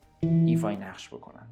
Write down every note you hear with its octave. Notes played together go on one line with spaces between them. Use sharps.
E3